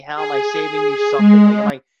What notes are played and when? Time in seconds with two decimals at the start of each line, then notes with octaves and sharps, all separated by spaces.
0.15 G#4
1.18 G#3